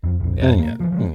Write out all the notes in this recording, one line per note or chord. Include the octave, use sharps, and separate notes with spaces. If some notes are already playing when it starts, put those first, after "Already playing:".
F2
A#1 F2
F2
A#3
E3 F3
F3 F#3 G#3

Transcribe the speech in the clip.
Jeg, Mm, jeg, mm.